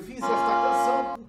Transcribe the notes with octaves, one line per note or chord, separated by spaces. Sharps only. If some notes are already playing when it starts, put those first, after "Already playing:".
A#3 C#4 F4